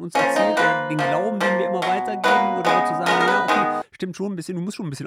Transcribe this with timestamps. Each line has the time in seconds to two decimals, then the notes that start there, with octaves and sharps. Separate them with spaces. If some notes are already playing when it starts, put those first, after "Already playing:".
0.15 F3 A#3 C#4
0.36 D#4
0.57 F3 A#3 B4
0.99 F3 A#3
1.40 F3 A#3
1.82 B2 F#3
2.24 B2 F#3 A#3 B4
2.65 C#3 G#3 B3
3.06 C#3 G#3 B3 A#4
3.21 A#4
3.28 B4
3.48 D#3 G#3 B3